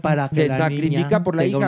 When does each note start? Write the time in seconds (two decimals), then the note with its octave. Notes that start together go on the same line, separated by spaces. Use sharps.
0.05 E3
0.32 D#3
0.48 C#3
0.58 D3
0.85 D#3
1.12 F3